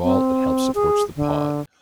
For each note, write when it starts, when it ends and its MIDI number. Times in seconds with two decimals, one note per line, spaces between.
0.04 0.71 60
0.75 1.03 68
1.16 1.61 50